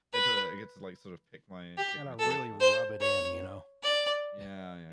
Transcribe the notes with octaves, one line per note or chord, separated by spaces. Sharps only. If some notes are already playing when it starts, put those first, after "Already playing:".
B4
G4
A4
C5
C#5
D5